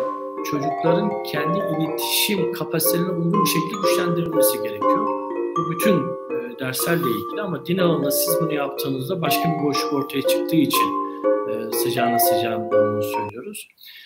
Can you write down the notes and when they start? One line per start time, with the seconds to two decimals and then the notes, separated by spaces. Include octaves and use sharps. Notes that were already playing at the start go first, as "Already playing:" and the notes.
Already playing: D4 G4 C5 C6
0.37 D#4 G4 A#4
0.55 D#5
0.63 F5
0.71 G5
0.78 G#5
0.86 F4 G#4 C5 A#5
1.11 G5
1.35 D4 G4 A#4 D#5
1.48 D5
1.60 D#5
1.73 G5
1.85 F4 A#4 G#5
2.02 A#5
2.35 F4 A#4
2.84 D#4 G#4 C5
3.33 D4 G4 A#4 C6
3.74 D#6
3.83 F4 G#4 C5 D6
4.32 D#4 G#4 C5
4.81 D4 G4 C5 C6
5.07 A#5
5.30 F4
5.36 A#4
5.56 D6
5.80 D#4 G4 C5
6.29 D#4 A#4
6.79 F4 A#4 D#6
7.03 D6
7.29 D#4 A#4
7.78 D4 F4 G#4 C5 D#5
8.03 D5
8.27 F4 G#4 C5
8.77 F4 A#4
9.26 D4 G4 A#4 F5
9.42 G5
9.59 G#5
9.75 D#4 A#4 D6
10.24 D4 F4 C5
10.73 D4 G4 A#4 C6
11.24 D#4 G#4 C5
11.72 F4 A#4 G#5
11.97 F5
12.06 G5
12.16 F5
12.23 F4 C5
12.71 D4 G#4 C5
13.14 A#5